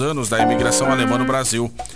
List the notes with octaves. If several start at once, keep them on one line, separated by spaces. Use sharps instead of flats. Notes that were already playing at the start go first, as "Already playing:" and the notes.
F#3 D4 A#4 C5 F#5
C4 F6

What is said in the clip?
anos da imigração alemã no Brasil.